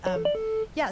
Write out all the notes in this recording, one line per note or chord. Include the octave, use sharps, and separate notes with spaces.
C#5
A4
D5
A4